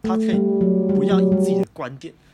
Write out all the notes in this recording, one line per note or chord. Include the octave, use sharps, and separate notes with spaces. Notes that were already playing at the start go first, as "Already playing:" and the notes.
A3
G3
F#3
G3
F#3
G3